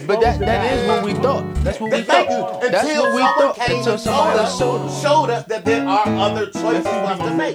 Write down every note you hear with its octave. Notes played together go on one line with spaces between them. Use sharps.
A1 D2 D4
G2 A3 F#5
D#3 F3 F#4 G#4 C#5
F5 D6 E6
G2 D3 G#3 F#4
D2 F3
B6
C#5 E5 F#5
C#5 C6 G#6
A#5 B5 C#6 D#6 A6 A#6
C3 A#3 E5 C6
F#2 F#3 D#5 F5
C#3 F#3 D4 F#4 G#4
C#3 C#4 F5
E2 A2 A3 D#5 F#5 G#5
F3 B3 E4
F#4 G4 C5 D5 D#5 F5
C#3 E3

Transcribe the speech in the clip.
But that or that not- what we thought. That's what we Th- Thank thought. you. That's what we someone thought came until and somebody told us, showed us. showed us that there are other choices see for us to make.